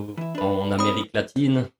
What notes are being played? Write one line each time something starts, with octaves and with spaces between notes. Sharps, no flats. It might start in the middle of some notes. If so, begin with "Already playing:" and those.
E3 E4
D4 B4
C4 C#4 B5 D#6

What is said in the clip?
en Amérique latine.